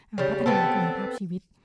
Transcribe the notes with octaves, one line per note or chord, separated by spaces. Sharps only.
C#3 G3
B3 C4 A4